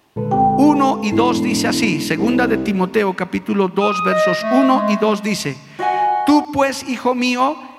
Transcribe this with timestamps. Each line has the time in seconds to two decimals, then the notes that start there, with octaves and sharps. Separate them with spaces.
0.16 A#2 D3 G#3 A4 B4
0.31 G1 C4 G4 G5
0.72 F5 A5
1.11 E1 G#2 E4 C7
2.17 C2
3.81 D#6
4.11 D#5
4.41 A3
4.74 G#3
5.79 F#4 D#5 F#5 G#5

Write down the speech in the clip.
1 y 2 dice así, segunda de Timoteo capítulo 2 versos 1 y 2 dice, tú pues, hijo mío,